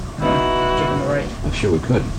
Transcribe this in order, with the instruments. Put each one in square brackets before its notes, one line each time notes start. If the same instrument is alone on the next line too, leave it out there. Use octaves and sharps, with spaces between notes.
[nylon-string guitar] B3 D#4 [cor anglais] E4 [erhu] F#4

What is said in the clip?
uh, given the right, I'm sure we could.